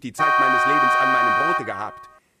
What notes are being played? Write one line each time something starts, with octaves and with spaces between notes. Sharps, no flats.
F#4 D#5 G5